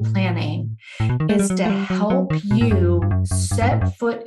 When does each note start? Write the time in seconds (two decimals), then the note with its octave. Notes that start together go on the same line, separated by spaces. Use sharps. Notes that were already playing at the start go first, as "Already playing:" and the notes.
Already playing: A2
1.00 A2
1.10 B2
1.20 D#3
1.29 A3
1.39 G3
1.50 F#3
1.66 A3
1.70 G3
1.90 F#3
2.10 F#3
2.30 D#3
2.51 B2
2.61 A2
2.71 F#2
3.02 G2
3.11 F#2
3.31 F#2
3.51 G2
3.62 G2
3.72 A2
3.81 F#2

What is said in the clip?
planning is to help you set foot